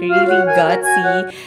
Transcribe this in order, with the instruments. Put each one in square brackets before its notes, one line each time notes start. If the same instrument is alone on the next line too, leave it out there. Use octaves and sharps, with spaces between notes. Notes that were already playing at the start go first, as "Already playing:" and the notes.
Already playing: [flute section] F4
F#4 F5 F6
C#5 F#5 F#6
A#4 G#5 G#6
F#4
F#4 G#5 G#6
C#5 F#5 F#6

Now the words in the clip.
really gutsy,